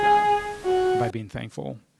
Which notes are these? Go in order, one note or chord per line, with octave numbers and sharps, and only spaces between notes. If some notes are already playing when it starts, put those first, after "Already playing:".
Already playing: G#4
F#4